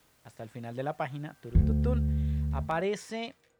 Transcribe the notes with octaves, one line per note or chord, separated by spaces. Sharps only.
D2